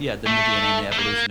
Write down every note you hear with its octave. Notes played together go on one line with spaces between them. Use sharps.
A3
A3
A#3